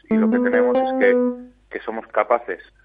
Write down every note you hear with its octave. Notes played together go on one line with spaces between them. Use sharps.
A3
B3
B3
C4
B3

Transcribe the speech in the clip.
y lo que tenemos es que, que somos capaces